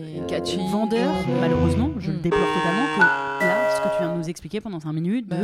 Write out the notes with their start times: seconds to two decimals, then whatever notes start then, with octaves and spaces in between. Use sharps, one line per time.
0.13 F2 F4
0.58 G#5
0.96 F#3 G#4
1.25 C#2 F3 B3
1.55 F2 E3
2.32 D#3 G#4
2.99 C#3 A5 F#6
3.41 D#5 B6